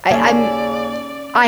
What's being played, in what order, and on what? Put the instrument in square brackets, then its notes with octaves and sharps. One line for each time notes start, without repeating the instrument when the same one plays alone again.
[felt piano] D#2 [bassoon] C#3 [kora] C#4 G#4 A4 [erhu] D5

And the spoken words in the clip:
I, I'm, I